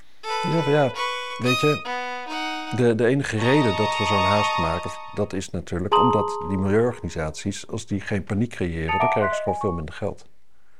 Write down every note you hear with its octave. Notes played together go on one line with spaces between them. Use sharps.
A4 B4
B4
B4 C#6
D#5 D#6
B3
D#4 F#5
D#5 A5 A#5 C#6 D#6
G#4 A5 A#5 C6 D#6 F#7
A5 D#6 A6 C#7 F7
E5 F#5 A5 A#5 D6 D7
E5 C6 F#6 B6
D#5
G#5
C#6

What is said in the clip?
die zei van ja, weet je... De, de enige reden dat we zo'n haast maken... dat is natuurlijk omdat die milieuorganisaties... als die geen paniek creëren... dan krijgen ze gewoon veel minder geld.